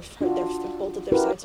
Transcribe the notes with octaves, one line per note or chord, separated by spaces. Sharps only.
D4 F4 F#4
C#4 E4 F#4 G4 A#4 B4